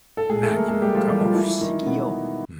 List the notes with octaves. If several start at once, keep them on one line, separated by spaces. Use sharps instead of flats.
A4
G#3 G#4
A3 A4
A#3 A#4
G#3 G#4
G3 G4
F3 F4
G3 G4
F3 F4
E3 E4
D#3 D#4
B2 B3